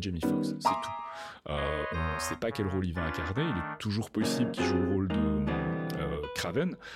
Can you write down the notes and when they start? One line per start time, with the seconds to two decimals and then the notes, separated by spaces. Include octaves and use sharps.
0.22 D#3 G3 B3 C#4
0.65 E5 G#5 A#5 C6 D6 D#6
1.57 B4 C#5 D#5 C6
1.94 E2 C#5 C6 D#6 G6 A#6
2.50 C#3
2.96 C#4 D4 F4 B4 A6
3.34 D#3 A3 D4
4.21 F#2 A#2 C#3 E3 A#3 D#4
4.57 B3 C4 D4 F4 F#4 G#4
5.10 G#3 A#3 D#4
5.47 B2 D3 E3 G3 B3 C4
6.23 B4